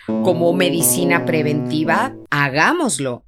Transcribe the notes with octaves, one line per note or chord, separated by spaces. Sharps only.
A2
B2
C#3
C#3
A2
B2
C#3
B2
A2